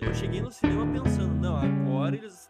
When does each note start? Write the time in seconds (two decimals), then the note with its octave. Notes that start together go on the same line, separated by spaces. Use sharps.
0.02 D#1 A2
0.64 D1 D#2 D#3 D4
1.05 E2 C#3 G#3 B3
1.62 C#3 G3 C#4